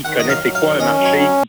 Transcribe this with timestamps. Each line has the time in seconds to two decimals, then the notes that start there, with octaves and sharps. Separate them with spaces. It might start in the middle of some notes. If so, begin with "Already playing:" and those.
0.05 D#3 F#5
0.19 F#3 D#5
0.29 F5
0.42 F#3
0.55 F5
0.60 D#3
0.80 C#4 D#5
0.99 F#3
1.05 C#5
1.17 C#4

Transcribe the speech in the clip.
il connaît c'est quoi un marché, qu'il